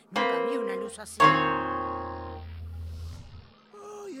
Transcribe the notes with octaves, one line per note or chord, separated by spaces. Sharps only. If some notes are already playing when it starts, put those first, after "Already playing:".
A#3 C4 B4
A#2 D#3 C4 C#5